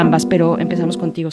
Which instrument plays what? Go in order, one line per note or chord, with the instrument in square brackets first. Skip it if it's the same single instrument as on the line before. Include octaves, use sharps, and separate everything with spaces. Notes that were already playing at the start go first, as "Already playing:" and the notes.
[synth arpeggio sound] G3 A#3 B3 F4